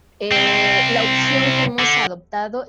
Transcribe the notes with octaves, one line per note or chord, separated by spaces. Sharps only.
C2 C4
D3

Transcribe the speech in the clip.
eh, la opción que hemos adoptado.